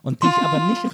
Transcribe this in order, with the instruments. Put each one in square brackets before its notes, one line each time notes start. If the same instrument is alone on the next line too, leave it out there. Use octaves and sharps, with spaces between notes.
[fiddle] F4 [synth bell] C6